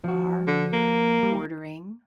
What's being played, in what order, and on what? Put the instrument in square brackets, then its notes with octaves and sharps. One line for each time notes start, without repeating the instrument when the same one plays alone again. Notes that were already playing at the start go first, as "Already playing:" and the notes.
[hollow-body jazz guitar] F3 F#4
[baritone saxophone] D3
A#3
[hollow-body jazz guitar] G3